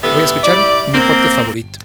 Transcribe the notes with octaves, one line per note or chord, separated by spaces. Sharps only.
A2 D3 B3 G4 E5
G3 E4 D5
A#3 C4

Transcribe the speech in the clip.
voy a escuchar mi podcast favorito.